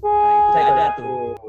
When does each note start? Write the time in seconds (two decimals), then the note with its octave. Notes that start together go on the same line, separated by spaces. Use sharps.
0.04 G#4